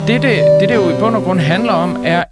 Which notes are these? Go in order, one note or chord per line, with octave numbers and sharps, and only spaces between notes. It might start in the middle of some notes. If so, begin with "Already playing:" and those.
Already playing: C3 D#3 G3
D5
B2 G3 C4
B2 G3 B3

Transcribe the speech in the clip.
det det, det det jo i bund og grund handler om, er